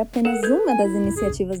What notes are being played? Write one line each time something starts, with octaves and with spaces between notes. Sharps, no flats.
A4 A#4 F#5 E7
A4 B4 G6 G#6
G#5
E4
G#4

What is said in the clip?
apenas uma das iniciativas